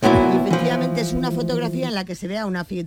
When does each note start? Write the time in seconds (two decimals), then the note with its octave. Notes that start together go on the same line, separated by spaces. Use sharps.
0.03 C2 A#2 F#3 B3 E4
0.50 E3 F3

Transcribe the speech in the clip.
Y efectivamente es una fotografía en la que se vea una